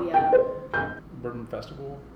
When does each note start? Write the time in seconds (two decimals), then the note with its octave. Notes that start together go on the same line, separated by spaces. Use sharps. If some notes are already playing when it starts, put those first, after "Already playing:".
0.14 G5
0.32 C5
0.74 G6